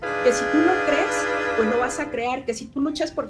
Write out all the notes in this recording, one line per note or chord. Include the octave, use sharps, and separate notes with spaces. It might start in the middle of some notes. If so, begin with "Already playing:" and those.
D4 D#4 F4 G#4 B4